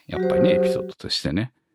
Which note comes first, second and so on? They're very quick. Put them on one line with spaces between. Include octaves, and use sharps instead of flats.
F#4 F#3 G4 C5